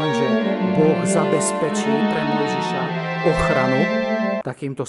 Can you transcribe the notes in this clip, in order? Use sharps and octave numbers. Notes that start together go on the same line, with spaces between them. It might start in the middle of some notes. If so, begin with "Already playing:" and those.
Already playing: G4 A#4 C#5
A#3
A3
G3 A3 D4 F4
F#3
F3
F#3
G3
G#3 D#4 F#4 A4
A3
G#3
A3
A#3
F#3
E3
F3
E3
E3 G4 C5 E5 A5
E3
E3
G#3
G3
G#3
A3
A3
G3